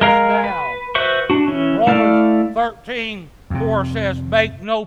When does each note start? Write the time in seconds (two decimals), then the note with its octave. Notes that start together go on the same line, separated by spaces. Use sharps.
0.01 G#3 A#4 F5
0.44 B4
0.95 F#4 B4 C5 E5 C#6
1.30 D4 F#4
1.47 E3 C#4
1.87 A3 E4 D5 F5
3.50 F2 C3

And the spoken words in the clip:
us down. Romans 13 4 says, Make no